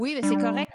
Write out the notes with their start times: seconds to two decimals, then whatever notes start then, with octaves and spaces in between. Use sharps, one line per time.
0.22 G3 D4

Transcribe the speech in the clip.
Oui, mais c'est correct.